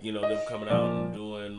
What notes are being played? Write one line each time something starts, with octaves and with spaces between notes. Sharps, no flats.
D#5
A#2 F3 D5